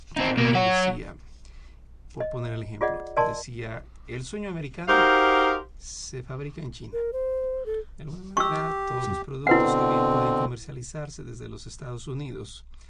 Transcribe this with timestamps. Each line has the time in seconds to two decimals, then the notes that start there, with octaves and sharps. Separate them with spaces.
0.16 C4 D#4
0.37 B2 A#3
0.55 F#3 F#4
2.20 D#5
2.81 F4 G#4 D5 D#5 F#5
3.17 A#4 D5 D#5 G#5 A5 C6
4.88 D#4 F#4 G4 A#4 C5 F5
6.93 A#4
7.13 C5
7.66 A4
8.37 G4 C#6 E6
9.47 B2 D3 C4 E4 B4 F#5